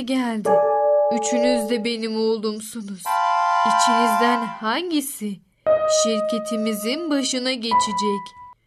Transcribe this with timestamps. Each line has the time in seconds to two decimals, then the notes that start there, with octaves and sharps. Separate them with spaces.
0.45 A4 D5 G#5
3.06 F5 G5 A5 B5 C6
5.66 D#5
7.71 B5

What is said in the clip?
geldi. Üçünüz de benim oğlumsunuz. İçinizden hangisi şirketimizin başına geçecek?